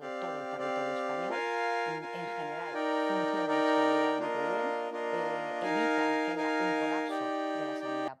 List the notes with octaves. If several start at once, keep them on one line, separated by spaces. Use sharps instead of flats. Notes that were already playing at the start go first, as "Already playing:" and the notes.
Already playing: C4 G4 D5 F5
C4 G4 D5 F5
F4 A#4 F5 G#5
F4 A#4 F5 G#5
D#4 A#4 D5 G5
D#4 A#4 D5 G5
A#3 D4 F4 A#4 D#5
A#3 D4 F4 A#4 D#5
D#4 A#4 F5 G#5
D#4 A#4 F5 G#5
D#4 G4 D5 G5
D#4 G4 D5 G5